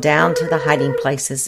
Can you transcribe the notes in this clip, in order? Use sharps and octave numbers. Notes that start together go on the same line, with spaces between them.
A#4 B4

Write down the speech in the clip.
down to the hiding places